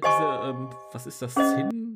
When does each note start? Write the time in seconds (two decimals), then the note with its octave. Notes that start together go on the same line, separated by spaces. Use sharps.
0.02 G4 C5 D#5 G#5 C#6
1.36 C#4 G#4 C5 D#5